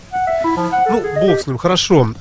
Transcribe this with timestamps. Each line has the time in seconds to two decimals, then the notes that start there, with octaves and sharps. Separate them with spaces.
0.13 F#5
0.27 E5
0.44 E4
0.57 F3
0.72 F#5
0.86 A4
1.03 G#4
1.16 D#5
1.27 G4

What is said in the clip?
Ну, бог с ним, хорошо.